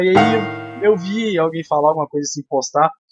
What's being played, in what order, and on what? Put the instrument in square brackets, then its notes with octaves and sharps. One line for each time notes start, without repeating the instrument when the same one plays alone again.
[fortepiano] A2 D#3 F5 F#5